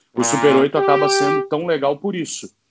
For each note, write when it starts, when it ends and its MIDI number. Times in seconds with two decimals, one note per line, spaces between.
0.16 0.59 46
0.77 1.41 67